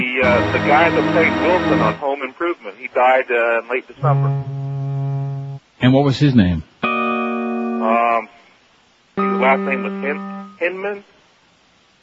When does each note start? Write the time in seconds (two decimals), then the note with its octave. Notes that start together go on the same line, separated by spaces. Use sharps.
0.22 E2 G#2 E3 D#4 A#6
3.99 C#3
4.47 C#3
6.83 A#3 F#4 D5 D#5
9.17 G3 D#6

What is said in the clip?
the uh, the guy that played Wilson on Home Improvement, he died uh, in late December. And what was his name? Um, I think his last name was Hin- Hinman.